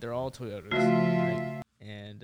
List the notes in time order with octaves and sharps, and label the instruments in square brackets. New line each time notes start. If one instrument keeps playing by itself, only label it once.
[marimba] C#3 A3 F#4 [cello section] F3 F4 E5